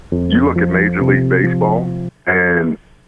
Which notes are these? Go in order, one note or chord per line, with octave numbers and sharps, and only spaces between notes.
F2
F3
C3
F3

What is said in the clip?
you look at Major League Baseball, and